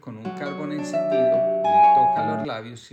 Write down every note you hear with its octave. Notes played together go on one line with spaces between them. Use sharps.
F#3
C#5
D4
E5
G4
F#3
G#5
C#5
A2